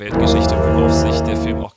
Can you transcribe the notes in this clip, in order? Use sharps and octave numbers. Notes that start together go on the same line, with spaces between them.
F#1 D#2 E3 A#3